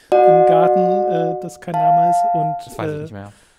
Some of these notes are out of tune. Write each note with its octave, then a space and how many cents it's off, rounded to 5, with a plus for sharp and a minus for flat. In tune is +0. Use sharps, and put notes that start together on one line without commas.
F#4 +0 D5 +40 F#5 -30
F5 +0 A5 +0